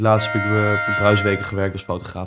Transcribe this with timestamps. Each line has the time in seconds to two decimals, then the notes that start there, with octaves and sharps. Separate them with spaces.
0.17 D#4 F5